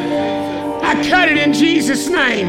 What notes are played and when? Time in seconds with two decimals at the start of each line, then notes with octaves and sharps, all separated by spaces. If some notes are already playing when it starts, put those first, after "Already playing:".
Already playing: D3
0.93 D3
1.35 D3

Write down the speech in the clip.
I cut it in Jesus' name.